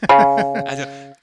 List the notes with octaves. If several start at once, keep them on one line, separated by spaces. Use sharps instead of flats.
C#3